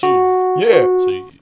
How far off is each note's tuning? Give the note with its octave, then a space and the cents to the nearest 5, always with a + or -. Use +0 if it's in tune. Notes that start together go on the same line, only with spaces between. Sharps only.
F#4 -5
F#4 -15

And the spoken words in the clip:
too. Yeah, So you